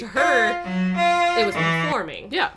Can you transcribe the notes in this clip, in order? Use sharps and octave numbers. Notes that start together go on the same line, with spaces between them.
F4
F#3
F4
E3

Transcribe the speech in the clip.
to her it was performing Yeah.